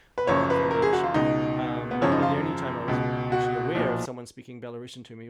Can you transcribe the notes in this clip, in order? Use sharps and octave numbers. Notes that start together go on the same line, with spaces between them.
B4
F#1 F#2 F3 C#5
B4
A#4
G#4
F#4
F4
C#2 B2 D#4
B3
G#1 F#2 C#3 F3 C#4
D#4
F4
C#2 B2
F#4
B1 A#2 F3